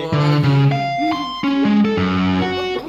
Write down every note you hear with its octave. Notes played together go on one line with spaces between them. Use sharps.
D3
C#3
F5
C6
C#4
G#3
A4
F#2
F#4